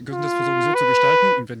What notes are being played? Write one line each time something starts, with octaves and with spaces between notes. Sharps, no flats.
F4
B4